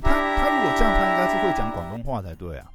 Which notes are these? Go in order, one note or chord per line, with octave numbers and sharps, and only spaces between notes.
D4 E4 G4 E5 A#5